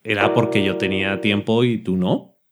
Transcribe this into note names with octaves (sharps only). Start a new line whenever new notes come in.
E4 F#4 A#4 D5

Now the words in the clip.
era porque yo tenía tiempo y tú no.